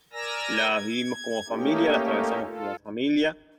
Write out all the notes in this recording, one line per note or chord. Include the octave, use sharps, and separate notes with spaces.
A#4 D5 G#5 A#5 E6 A#6
G#6
A3 A#3 C#4 D#4 G4
F4 A4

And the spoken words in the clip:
las vivimos como familia, las atravesamos como familia.